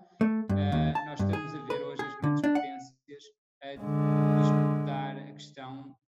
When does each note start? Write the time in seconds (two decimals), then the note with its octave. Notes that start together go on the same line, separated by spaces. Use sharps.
0.21 A3
0.49 G2
0.72 D#2
0.95 A5
1.19 G2
1.33 G#4
1.70 B4
1.99 G#4
2.24 D3
2.44 D4
2.55 F#5
3.80 D3 G#3